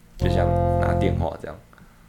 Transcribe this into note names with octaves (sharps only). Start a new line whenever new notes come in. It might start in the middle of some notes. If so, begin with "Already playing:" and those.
F1 F3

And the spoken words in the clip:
就像拿电话这样，